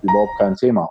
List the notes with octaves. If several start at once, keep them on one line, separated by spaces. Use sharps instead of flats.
A#5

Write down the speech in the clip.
Überhaupt kein Thema.